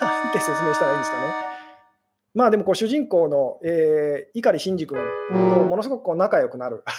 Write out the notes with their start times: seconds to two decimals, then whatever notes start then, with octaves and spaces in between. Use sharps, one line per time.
0.01 D#4 D5 F#5
4.94 G#4 B4 D5
5.31 A#2 F#3 G3 A#3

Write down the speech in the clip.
んて説明したらいいんですかね。まあでもこう主人公の、えー、碇シンジ君とものすごくこう仲良くなる。